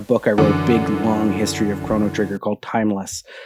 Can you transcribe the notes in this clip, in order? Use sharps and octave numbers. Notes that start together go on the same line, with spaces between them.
F#2 D3 E3 F#5 D6